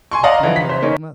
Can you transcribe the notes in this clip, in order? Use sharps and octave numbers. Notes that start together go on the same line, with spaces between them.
G#5 C6 C#6
D5 D#5 F5 F#5 A#5
E3 F3
B6
C5
A#3 C#4 D#4